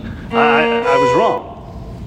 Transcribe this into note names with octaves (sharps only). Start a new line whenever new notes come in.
A#3
B4